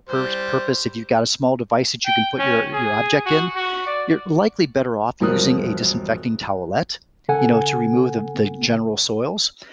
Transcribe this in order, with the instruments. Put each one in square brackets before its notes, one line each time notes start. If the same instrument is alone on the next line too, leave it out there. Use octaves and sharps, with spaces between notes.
[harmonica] G3 C5
[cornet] G5
C#4
G#4
F#4
F#4
D5
[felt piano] E1 G2 F3 A#4 D#6 F#6
[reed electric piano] C#3 A4 F#5 G#5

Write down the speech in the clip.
pur- purpose, if you've got a small device that you can put your your object in, you're likely better off using a disinfecting towelette you know, to remove the, the general soils.